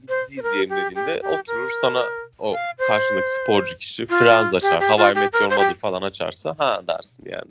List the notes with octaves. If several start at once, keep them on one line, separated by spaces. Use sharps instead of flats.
C5
C5
A#4
G4
G4
G4
A#4
F5
C5
F4
G4
G4
F4
G4
A#4
C5
G4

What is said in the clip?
bir dizi izleyelim dediğinde oturur sana o karşındaki sporcu kişi Friends açar, Hawaii Meteor Mother falan açarsa ha dersin yani.